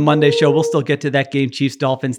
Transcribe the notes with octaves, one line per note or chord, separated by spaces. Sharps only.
A#4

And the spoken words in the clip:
Monday show. We'll still get to that game, Chiefs Dolphins.